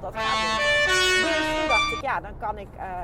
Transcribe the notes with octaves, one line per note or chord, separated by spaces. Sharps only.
A3
D5
F#4
D#4
D6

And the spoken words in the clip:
Dat gaat niet. Dus toen dacht ik, ja, dan kan ik, uh,